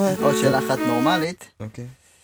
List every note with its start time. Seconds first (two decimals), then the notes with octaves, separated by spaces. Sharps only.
0.17 A3 F#4
0.78 D#4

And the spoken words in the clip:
עוד שאלה אחת נורמלית, אוקיי.